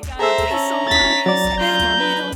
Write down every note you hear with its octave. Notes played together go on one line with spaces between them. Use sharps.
G#4 A4 C5 E5 A#5 E6
C#4 E5 A5
A6 B6
F#3 D5 A6
F4 G6
B4